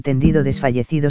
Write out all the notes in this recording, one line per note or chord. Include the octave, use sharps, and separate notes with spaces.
D#3 G3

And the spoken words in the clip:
tendido desfallecido